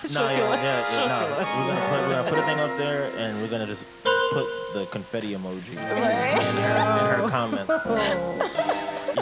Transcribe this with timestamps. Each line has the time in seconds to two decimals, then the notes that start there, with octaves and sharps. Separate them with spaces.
0.17 F4 G#4 A#4 B4 D5 F5
1.43 D#5 G#5 A#5 C#6
1.72 G#3 B3 C#5 F5 F#5 A5
2.34 C4 F4 A#4 E5 A#6
4.05 A#4 C5 B5 C6 F#6 F7
5.76 A2 D#5 G5
6.28 F#2 G#4 B4
7.70 F6 F#6
7.85 C#2 A#4 C5 D5
7.96 G#5 C6 B6
8.55 G2 D#4 E5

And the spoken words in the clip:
She'll no, kill yeah, us. yeah, yeah, She'll no. kill us. We're gonna put we're gonna put a thing up there, and we're gonna just just put the confetti emoji Right? in her in her comment. You